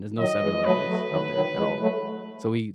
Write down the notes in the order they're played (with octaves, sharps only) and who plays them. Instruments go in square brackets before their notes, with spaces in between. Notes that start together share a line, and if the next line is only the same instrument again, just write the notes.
[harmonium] D#3 F#3 [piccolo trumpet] D#5
[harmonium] E3 G#3
[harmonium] F#3 A3 [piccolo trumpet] B4
[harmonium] F#3 A3
D#3 F#3
D#3 F#3
E3 G#3
F#3 A3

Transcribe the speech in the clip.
There's no 7-Elevens out there at all. So we